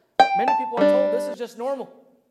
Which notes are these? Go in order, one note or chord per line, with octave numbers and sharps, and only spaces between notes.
G5
A5
G3 D4